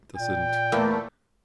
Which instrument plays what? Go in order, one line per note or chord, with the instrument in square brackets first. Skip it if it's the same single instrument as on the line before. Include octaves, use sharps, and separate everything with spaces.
[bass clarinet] A#2 [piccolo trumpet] G5
[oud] E2 A#3 [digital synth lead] A3